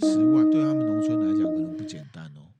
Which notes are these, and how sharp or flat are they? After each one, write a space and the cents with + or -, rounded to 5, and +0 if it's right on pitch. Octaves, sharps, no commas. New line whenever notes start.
D#4 +0